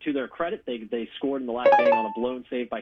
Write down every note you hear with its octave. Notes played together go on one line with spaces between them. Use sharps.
C#5
G#5
D5
C#5
A5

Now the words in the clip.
To their credit, they they scored in the last inning on a blown save by